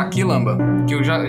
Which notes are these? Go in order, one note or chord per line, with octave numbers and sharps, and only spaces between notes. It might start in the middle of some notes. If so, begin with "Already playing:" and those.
Already playing: F#3
B2
D4